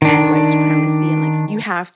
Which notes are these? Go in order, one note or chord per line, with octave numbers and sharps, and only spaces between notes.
D#3 D4